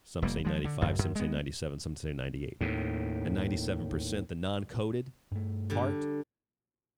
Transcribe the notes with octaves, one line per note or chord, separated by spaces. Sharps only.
F1 G3 A#3
F3 G#3
D3
A1 F#2 C#3
F#2
G#3 B3
D#2 A2
G2 A3
D3 G3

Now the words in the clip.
Some say 95, some say 97, some say 98. And 97%, the non coded part,